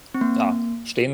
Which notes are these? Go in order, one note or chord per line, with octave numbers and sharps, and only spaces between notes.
C4
A#3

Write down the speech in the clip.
ja, stehen